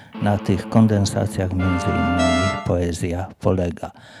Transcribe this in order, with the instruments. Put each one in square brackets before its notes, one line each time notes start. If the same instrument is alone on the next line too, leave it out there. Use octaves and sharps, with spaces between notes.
[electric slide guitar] G#2 A3
[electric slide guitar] G3 A3 [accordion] D4 F5
[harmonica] E5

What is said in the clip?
Na tych kondensacjach między innymi poezja polega.